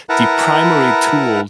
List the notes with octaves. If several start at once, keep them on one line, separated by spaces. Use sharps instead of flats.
E4 A#4 B4 F#5 A5 A#5